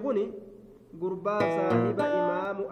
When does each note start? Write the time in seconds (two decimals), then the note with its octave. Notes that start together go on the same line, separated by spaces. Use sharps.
1.40 E3
1.70 A#2
1.99 D4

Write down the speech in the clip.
kuni gurbaa saahiba imaamu